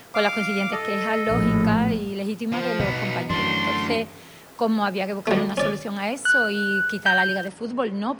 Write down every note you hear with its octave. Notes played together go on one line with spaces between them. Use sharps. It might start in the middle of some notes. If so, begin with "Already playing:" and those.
F5 D6
A4 D#5
A#1 A2
F3
B2 B3 D#4
F#2 E3 F#3 A3 D4 C6
G3 A3
C#4 D5
F#6
G6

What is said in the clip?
con las consiguientes quejas lógicas y legítimas de los compañeros. Entonces, como había que buscarle una solución a eso y quitar la liga de fútbol, no,